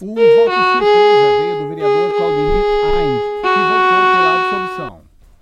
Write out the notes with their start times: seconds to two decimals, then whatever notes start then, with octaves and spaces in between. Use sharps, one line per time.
0.17 A#4
0.50 F#4
0.83 G#4
1.81 G#4
2.13 G#4
3.45 F#4